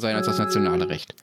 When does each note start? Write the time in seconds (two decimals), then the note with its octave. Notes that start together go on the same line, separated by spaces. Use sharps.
0.13 F#3 G#4 G#5 E6
0.49 F#4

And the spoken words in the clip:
sein als das nationale Recht.